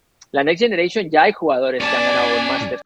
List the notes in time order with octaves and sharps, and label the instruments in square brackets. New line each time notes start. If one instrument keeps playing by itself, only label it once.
[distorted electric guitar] C#4 A5 [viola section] D5 G#5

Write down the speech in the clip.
la Next Generation ya hay jugadores que han ganado un Masters mm.